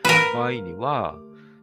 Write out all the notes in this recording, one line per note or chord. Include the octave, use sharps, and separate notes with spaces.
A#4 B4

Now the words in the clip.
場合には、